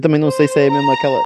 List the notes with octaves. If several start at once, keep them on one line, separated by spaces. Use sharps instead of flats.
C5
A#5